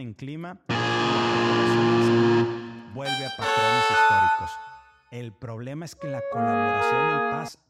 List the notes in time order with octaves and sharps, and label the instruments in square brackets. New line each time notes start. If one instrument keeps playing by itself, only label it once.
[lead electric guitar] A#2 G#4
[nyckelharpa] G5
[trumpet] A4 [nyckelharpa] C#5 F#5
[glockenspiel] A5 F#6 [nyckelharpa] D#6
[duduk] C#5
[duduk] A#3 [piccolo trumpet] G#4
[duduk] A#4
A#3